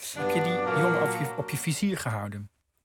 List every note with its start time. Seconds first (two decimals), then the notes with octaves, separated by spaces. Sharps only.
0.15 G2 F#3 B3 D4
0.64 A#2 F#3 A#3 D4